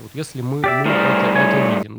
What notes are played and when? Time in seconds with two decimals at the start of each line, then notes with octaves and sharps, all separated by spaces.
0.64 G4 D5 E5
0.86 A2 G3 G#4 A#4 C5
1.36 C#5 G#5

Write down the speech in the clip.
Вот если мы, мы это, это видим.